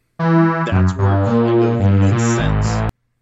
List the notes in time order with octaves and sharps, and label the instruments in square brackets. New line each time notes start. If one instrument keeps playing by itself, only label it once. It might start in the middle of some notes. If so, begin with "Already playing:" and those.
[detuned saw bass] E3
F#2
G2
A#2
G2
A#2
G#1
A1